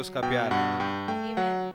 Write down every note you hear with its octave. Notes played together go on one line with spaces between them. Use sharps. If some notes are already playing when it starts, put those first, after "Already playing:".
Already playing: F#3
B2 G5
G2 F#5
G2 G5
A3 G5
F#3 F#5